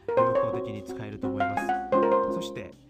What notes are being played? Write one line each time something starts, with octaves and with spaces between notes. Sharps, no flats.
A#4
C4 F#4 C5
C#5
C4 F#4
C4 F#4
C4 F#4
F5
G#3 C#4 F4 G#5
F#5
G#3 C#4 F4 C5
A#4
C5
G#3 C#4 F4